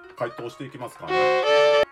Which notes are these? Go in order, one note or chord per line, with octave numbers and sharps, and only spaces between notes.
F#4 C5
A4 D5